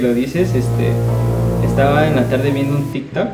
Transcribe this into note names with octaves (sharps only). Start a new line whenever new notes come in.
A#1 A#2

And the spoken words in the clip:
lo dices, este. Estaba en la tarde viendo un TikTok